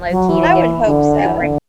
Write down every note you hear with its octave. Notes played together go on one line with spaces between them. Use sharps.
F#3
E3
D3
E3
D3